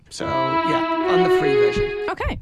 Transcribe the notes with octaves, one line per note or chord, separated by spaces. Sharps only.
E4
F#4
G#4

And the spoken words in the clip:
So yeah, on the free version. Okay.